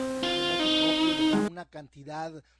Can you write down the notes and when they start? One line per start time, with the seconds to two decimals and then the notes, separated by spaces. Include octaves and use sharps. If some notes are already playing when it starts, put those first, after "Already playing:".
Already playing: C4
0.23 F4
0.59 D#4
1.33 G#3